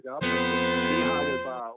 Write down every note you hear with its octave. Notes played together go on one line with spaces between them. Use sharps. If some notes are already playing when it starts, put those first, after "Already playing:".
F2 B3 C5